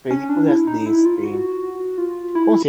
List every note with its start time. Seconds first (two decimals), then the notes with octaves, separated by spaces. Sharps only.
0.10 C#4
0.29 D4
0.48 E4
0.67 D#4
0.86 E4
1.05 F4
1.24 F#4
1.98 F4
2.35 E4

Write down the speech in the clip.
películas de este, ¿cómo se